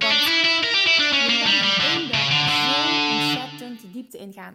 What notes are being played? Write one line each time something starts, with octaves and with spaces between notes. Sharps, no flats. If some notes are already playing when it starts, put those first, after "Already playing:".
C#4
D4
E4
E4
A#4
G4
E4
D4
C#4
A#3
G3
G3
D3
C#3
D3
D3